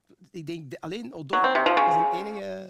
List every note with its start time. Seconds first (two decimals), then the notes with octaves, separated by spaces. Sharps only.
1.33 F#3
1.44 C4
1.55 C3
1.66 F3
1.77 C#3